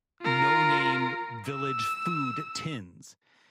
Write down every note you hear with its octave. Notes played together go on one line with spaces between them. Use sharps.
F4 A#4
E6